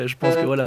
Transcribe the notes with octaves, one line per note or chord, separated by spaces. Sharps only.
E3 B4
E3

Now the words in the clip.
Et je pense que voilà.